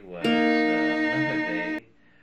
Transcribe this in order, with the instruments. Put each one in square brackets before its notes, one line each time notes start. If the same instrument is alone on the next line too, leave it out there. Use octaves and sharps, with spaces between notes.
[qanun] A#3 [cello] D#4